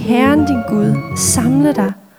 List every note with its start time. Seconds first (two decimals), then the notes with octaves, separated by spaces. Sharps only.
0.04 A3
0.25 F#2
0.39 F5
0.55 C#5
0.68 E3
0.82 C#3
0.95 C#6
1.11 F#2
1.28 E3
1.42 D#3
1.63 G4
1.76 B4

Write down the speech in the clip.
Herren din Gud samle dig